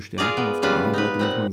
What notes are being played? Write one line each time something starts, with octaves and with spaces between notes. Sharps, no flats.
F4 G#4 A#4 D5
B3
C#3 G3 F4 B4
D#4 B4
A#2 C4 F#5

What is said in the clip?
stärken. Auf der anderen Seite muss man